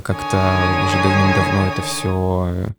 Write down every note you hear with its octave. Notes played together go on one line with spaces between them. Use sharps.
D3 D#3 C#5 G#5 D#6